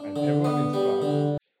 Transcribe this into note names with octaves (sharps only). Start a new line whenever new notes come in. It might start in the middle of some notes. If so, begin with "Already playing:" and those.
Already playing: D4
D3
B3
G3
D3